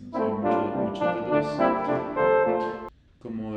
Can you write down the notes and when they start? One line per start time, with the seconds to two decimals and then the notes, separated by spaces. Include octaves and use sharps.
0.14 A#2 C4 E4
0.18 A3
0.43 A2 G3 A#3 D4 F4
0.72 C2 C3 E3 G3
1.00 A#2 F3 A#3 D4
1.29 D2 D3 A3 D4
1.58 A#2 G3 A#3 C4 E4
1.87 F2 C3 F3 A3 D4
2.16 F2 D3 G3 A#3 A4 C5
2.46 A#2 F3 A3